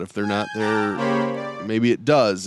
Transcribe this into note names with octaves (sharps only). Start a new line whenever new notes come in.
G#5 G6
G5 A5 A#5 D6
C#3 A#3 G4 C5 C#5 B5
D5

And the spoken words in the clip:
If they're not there, maybe it does.